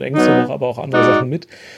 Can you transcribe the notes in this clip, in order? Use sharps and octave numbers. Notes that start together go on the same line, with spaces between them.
F#3 B3 D#4
G#3 D#4 F#4 D5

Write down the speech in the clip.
Ängste, mache aber auch andere Sachen mit,